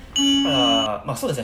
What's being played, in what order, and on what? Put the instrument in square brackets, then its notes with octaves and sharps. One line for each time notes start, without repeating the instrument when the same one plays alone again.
[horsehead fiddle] C#4 [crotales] F#7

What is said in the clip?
だからまあそうですね。